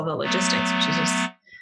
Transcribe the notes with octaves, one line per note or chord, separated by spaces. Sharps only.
F#3 A3 B3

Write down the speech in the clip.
of the logistics, which is just